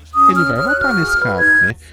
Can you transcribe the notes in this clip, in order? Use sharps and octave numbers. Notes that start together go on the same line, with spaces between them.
C#4 D#6
C#5 F6
C#5 F6
F#6
F#4 F6
G#4
B4
D#4 G#6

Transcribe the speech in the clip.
ele vai votar nesse cara, né?